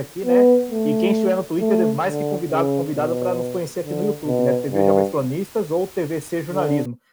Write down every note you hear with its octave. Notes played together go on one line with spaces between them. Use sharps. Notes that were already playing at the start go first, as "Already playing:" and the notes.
B3
A3
A3
D3
C#3
B2
D3
B2
G2
D3